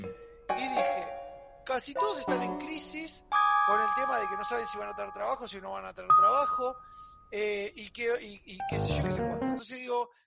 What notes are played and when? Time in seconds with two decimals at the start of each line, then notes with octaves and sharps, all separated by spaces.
0.04 A#4
0.49 F#4 G5 G#5
0.77 C#5 F5 G5
1.96 C5 E5 B5
2.28 F#3 D4 F#4
3.32 G#5 D6 D#6 G#6
6.10 D#6
8.60 G5
8.72 G#1
8.90 D2
9.04 F#3
9.19 A#3
9.42 C4